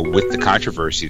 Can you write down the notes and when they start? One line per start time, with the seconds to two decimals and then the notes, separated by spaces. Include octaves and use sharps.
0.05 F#4
0.13 B4
0.22 F#4
0.30 B3
0.39 G#4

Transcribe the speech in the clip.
with the controversy